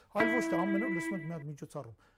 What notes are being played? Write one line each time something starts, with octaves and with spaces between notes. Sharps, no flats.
E4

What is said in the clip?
այլ ոչ թե ամեն օր լսում ենք մի հատ միջոցառում։